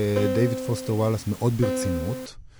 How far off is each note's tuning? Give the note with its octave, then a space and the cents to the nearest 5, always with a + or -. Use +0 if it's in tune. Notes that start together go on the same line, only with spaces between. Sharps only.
C4 -20
C4 -25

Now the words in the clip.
דיוויד פוסטר וואלאס מאוד ברצינות,